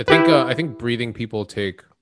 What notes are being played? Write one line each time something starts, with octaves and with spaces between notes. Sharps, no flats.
E4 G4 B4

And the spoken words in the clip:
I think uh, I think breathing people take